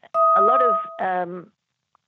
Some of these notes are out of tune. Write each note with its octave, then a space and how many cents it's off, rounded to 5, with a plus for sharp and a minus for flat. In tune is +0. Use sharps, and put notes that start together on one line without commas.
E5 +0 D#6 +10